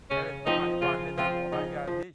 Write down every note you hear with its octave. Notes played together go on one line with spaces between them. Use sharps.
C#3 C#4
F3 C4 D#4
C#3 F4
F3 C4 F4
C#3 D#4
F3